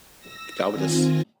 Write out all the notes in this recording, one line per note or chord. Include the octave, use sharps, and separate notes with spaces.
E6 A#6
D#3 C4 F4 G#5 A#6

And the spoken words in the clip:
ich glaube, das